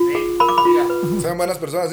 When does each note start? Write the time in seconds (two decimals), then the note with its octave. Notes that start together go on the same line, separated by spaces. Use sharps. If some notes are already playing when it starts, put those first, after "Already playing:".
Already playing: F4
0.15 G#4
0.40 A#4 B5
0.49 D6
0.58 B5
0.65 F4
0.90 B4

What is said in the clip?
Amén. Diga. Sean buenas personas.